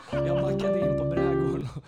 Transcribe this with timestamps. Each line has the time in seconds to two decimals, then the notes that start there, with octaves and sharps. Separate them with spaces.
0.12 C#2 D5
0.29 D5
0.46 G3
0.64 D5
0.82 C#2 D5
1.16 C#2 G4